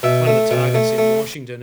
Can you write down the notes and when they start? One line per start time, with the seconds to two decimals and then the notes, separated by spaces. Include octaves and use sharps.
0.03 B2 E5
0.27 A3
0.51 B2
0.75 A3
0.98 A3